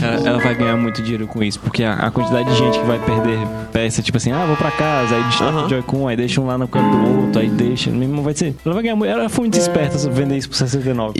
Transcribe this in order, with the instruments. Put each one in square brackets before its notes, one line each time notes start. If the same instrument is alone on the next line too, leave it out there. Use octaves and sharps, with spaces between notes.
[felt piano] A#3 C#4
G#6 B6 C7
C#5 D#6
[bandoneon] E4
[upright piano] A3 D4
A4
A2
[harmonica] A#3 E4 G#5
[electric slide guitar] D#3 G#3 C4 D4 A5
[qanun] F3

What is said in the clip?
Ela, ela vai ganhar muito dinheiro com isso, porque a, a quantidade de gente que vai perder peça, tipo assim, ah, vou pra casa, aí destaca o Joy-Con, aí deixa um lá no canto do outro, aí deixa, mesmo vai ser. Ela vai ganhar muito. Ela foi muito esperta vender isso por 69.